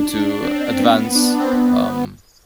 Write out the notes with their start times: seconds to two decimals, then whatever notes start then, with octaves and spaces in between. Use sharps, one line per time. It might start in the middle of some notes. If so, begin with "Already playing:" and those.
Already playing: D4
0.43 C4
0.55 C4
0.67 C4
0.79 B3
1.15 D4
1.40 C4
1.52 B3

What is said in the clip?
to advance. Um,